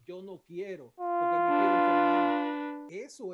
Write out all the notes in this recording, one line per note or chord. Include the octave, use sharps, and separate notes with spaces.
F4
D4 B4